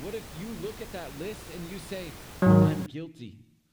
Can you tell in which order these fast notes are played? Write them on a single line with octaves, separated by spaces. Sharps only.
F#3 G#2 D#3